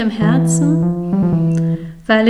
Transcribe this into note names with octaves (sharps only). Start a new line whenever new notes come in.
E3
F3
G3
F3
E3